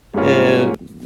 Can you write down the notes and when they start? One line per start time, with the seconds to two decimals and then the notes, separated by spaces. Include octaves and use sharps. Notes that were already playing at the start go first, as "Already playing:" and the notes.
0.14 G#2 G3 A#3 C#4 F4